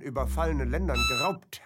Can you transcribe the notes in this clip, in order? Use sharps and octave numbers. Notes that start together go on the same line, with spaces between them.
C2
E6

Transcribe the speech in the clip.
überfallenen Ländern geraubt